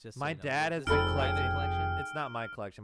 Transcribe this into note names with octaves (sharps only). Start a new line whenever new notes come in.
F1 D#4 G#4 A4 G5 B5 F6 D7